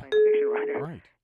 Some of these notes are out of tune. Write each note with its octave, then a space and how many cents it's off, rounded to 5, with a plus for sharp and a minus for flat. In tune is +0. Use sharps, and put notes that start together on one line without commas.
G#4 +45